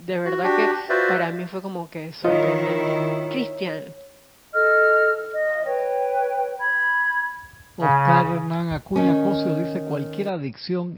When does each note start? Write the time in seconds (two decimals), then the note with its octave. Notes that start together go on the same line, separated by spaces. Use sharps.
0.25 F#4
0.44 D4 F#4 G4
0.89 F4 F#4 B4 C5 D5 E5
2.25 D#3 E4 F4 C#5 D#5
4.54 A4 D#5 F6
5.32 D#5
5.65 B4 C#5 G5
6.60 B5 G#6
7.81 C#3
8.96 D#3 C#4